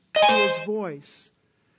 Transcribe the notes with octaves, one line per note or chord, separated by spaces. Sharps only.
D#5
G#5
C5